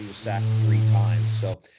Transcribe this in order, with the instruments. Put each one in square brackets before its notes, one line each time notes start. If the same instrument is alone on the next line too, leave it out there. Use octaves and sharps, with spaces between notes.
[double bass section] A2